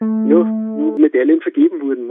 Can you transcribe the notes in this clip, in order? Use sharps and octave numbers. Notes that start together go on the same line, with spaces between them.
A3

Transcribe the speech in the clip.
ja, Medaillen vergeben wurden.